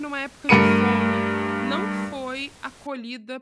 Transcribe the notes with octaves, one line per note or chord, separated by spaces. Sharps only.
G2 A3 A#4 B5 C#7 D#7